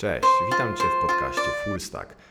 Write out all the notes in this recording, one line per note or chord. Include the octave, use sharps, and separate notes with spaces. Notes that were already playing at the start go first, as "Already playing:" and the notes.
C5 C6
F4
C5
F4
D5